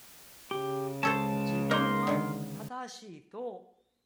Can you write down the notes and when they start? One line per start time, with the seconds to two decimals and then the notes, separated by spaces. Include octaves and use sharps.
0.51 C#3 G4
1.03 C#2 G#3 C#4 A4 C5 A5
1.71 A#3 D#4 A#4 C6
2.07 D3 D#3